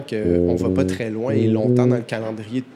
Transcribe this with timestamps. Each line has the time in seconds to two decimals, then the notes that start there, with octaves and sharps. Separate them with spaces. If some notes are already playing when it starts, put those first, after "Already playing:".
0.24 F2
0.60 F#2
1.29 A2
1.64 B2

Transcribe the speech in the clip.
qu'on ne va pas très loin et longtemps dans le calendrier